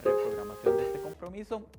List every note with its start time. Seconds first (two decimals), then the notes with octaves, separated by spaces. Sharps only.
0.05 G#4 C5
0.66 G4 A#4